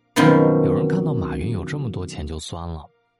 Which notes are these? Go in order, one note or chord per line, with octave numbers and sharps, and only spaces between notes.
F#2 B2 D#3 F3 C4